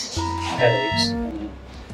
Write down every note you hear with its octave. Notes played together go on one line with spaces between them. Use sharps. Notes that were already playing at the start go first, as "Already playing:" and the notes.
F2 E4 A#5 B5
B2 C4 C#4 E5 A#5 A6
G2 E3 F#3 A#3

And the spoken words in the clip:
headaches and